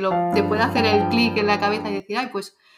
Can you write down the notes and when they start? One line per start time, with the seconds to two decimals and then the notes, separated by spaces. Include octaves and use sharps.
0.11 F3 F5
0.32 G2
0.55 G2
0.77 G2 G5
0.93 G5
1.00 F3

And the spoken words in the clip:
lo, te puede hacer el clic en la cabeza y decir, ay, pues,